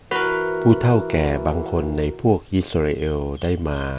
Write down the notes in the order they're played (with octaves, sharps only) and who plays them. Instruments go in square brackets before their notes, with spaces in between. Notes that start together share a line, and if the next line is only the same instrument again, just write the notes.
[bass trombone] E3 [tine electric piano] F#4 A#4 [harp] B4